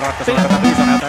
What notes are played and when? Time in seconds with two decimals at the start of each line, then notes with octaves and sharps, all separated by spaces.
0.37 F#3
0.50 G3
0.64 B3
0.78 B3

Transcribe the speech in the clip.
ratkaisuna Pidän. tätä Bisonelta,